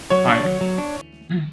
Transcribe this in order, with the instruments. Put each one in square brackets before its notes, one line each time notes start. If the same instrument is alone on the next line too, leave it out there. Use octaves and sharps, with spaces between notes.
[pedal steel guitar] F#3 [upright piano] C#5
[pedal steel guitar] D4
F#3
F#3
D4